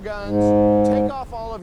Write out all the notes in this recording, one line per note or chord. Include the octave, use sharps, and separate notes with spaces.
G#2